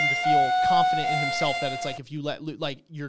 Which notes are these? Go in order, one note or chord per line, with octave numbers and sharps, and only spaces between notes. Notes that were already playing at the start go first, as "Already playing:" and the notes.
Already playing: F5
F#5
F5
F5